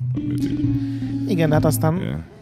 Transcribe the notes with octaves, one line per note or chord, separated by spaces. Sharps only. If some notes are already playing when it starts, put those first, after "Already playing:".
Already playing: B2
D4
C#4
D4
A#2 C#4
C4
C#4
B3
A2 C4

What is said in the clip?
nem ez így. Igen, hát aztán Yeah.